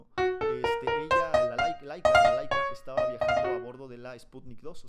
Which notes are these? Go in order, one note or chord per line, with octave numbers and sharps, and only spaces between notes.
F#4
A4
A#4
A#4
C5
D#5
F5
D#5
F5
D#5
C#5
D#5
D#5
F5
D#5
F#4